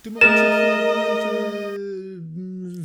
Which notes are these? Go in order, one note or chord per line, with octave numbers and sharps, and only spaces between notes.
A3 G#4 A#4 D#5 A6 E7